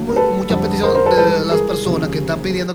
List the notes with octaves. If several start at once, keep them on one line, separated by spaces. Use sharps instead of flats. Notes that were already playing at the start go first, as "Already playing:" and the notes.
Already playing: D#2 D3 F#3 A3
A#4
A4 B4
F2 D3 G3
A#4 C5
A#4 C5
A4 B4
G2 E3 G#3 A4 B4
G#4 A#4
D#2 C#3 F3 G#3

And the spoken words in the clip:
mu- mucha petición de las personas que están pidiendo